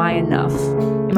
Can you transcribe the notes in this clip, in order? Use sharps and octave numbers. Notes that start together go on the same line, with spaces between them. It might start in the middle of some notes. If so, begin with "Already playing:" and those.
Already playing: E3 A3
C#2
C#3
C#3
A3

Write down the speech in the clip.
I enough? Am